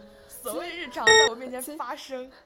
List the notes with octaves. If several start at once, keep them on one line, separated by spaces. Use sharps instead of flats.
A4 A#6